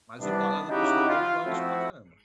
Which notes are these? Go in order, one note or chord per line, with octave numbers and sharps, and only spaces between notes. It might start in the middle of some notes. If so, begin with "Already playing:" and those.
C3 E3 G3 B3 D4
C#3 D#4 E4 F#4 G4
F4
F3 A3 C4 E4 F#4